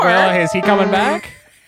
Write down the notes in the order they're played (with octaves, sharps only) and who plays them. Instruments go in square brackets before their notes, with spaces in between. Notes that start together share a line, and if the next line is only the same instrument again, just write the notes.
[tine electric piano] D#5 E5 A5
[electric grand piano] G#3 G4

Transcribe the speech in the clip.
"Well, is he coming back?"